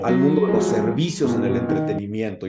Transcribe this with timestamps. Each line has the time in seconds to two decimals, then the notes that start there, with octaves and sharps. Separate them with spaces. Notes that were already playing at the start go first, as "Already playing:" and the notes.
0.08 F#3
0.48 G#3
0.53 F3
0.58 F#3
0.69 G#3
0.79 F#3
1.24 B2
1.29 A#2
1.49 B2
1.69 D#3